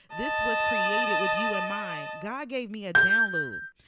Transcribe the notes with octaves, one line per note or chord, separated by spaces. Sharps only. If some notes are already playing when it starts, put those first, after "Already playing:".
D#5 A5
G6